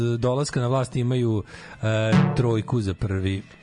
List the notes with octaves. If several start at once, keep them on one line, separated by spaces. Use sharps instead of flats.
A#2 D3 E3 F#3